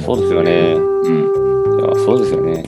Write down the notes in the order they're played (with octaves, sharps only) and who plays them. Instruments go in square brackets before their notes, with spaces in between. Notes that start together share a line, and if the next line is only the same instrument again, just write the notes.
[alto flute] G4